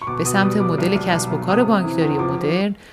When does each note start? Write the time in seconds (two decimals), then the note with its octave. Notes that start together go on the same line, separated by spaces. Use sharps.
0.02 C#6
0.07 B2 D6
0.25 B2 D#6
0.42 G3 D#6
0.60 G3 D6
0.78 B1
0.96 B1
1.13 B1
1.31 B1
1.48 C3 D#6
1.66 C3
1.84 E3
2.02 E2
2.19 F3 D6
2.37 F3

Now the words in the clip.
به سمت مدل کسب و کار بانکداری مدرن